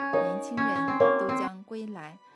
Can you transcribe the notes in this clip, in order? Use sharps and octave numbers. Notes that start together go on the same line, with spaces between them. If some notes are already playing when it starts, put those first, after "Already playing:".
Already playing: C#4
D#4 A#4 C#5 F5
C#4
C#4
C4
A#3 A#4 C#5 F5
C4